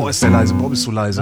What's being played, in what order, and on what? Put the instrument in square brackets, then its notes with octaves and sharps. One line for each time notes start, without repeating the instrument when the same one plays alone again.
[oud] F#2 [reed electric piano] B3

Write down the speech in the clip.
Boah, ist der leise. Boah, bist du leise.